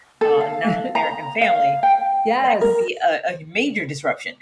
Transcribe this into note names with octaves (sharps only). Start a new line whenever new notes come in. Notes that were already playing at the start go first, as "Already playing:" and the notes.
A4
F5
A#5
F5
G5
A#4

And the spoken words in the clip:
uh, non-American family, yes, that could be a, a, major disruption.